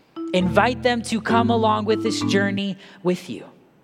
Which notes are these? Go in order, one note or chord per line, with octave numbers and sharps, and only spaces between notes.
E4
E2 B2 A3
G#2 G#3 B3 F#4
E4
D4
A2 G#3 B3 D4